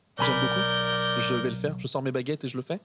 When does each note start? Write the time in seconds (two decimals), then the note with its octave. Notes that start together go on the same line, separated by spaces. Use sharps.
0.19 B1 A#4 D5 G#5 B5 G6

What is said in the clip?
J'aime beaucoup, je vais le faire, je sors mes baguettes et je le fais.